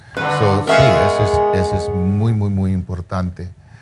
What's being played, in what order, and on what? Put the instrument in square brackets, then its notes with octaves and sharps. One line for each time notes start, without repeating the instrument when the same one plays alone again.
[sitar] G2 D3 [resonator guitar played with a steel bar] B4
[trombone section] G#3 [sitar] B3 C#4 G#4 [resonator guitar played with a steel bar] A#4 E5 F5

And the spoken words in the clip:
So, sí, ese es, ese es muy, muy, muy importante.